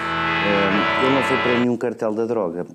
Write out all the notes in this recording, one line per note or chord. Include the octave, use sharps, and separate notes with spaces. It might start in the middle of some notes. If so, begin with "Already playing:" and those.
Already playing: E2 B2 A3 E4
G#4
F#2 D3 A3 E4 A4
G#4